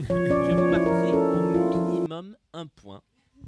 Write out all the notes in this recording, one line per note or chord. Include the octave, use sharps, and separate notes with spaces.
F3 C#5
C#4 D5
F3
C#5
E4
A#4
F3
C#4 A4
F3
E4 F4
F3